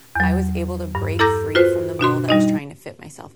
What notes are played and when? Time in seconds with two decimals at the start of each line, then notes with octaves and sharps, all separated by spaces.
0.15 E2 F#3
0.95 G2
1.19 E4 A4 A#5 D6 G6 A#6
1.55 F4 F#4 B4 C5
1.99 B2 D4 F#4 C6
2.29 G3 D#4 D#5